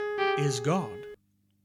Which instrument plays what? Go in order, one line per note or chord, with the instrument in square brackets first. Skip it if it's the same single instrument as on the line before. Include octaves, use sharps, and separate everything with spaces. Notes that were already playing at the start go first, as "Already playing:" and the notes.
Already playing: [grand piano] G#4
[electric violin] G4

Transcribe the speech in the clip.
is God.